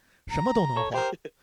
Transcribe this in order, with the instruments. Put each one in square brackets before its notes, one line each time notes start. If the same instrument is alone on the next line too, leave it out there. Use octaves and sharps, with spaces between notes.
[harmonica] A#5
[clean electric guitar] A4 C#5
[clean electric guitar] G4 A#4 [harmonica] C5